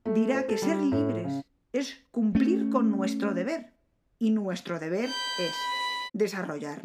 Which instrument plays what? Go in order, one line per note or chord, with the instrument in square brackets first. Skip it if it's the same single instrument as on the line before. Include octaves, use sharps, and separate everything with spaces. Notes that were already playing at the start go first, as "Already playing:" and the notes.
[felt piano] A3
C5
A4
G3
A2
C#3
[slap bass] A3 C#4
[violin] B5 G6
B5